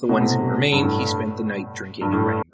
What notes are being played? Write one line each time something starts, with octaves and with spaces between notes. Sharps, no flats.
B2
A2 C3
G2
A2
G2
A2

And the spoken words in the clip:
the ones who remained, he spent the night drinking and writing